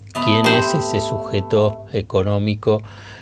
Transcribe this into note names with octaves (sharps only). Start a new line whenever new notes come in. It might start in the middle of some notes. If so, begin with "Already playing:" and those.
A3 B3 E4
C3 C5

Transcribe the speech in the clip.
¿quién es ese sujeto económico